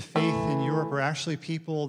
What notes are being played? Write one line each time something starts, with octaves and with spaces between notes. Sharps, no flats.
E3 A3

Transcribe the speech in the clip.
faith in Europe are actually people